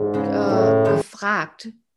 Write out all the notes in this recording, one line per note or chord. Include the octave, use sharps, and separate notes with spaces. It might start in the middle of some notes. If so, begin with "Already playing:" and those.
Already playing: E2 G#2
C#3 G#3
F#2 A2
D#3 G#3 D#4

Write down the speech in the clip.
äh, gefragt,